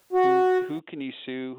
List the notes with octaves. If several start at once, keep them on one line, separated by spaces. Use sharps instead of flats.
F#4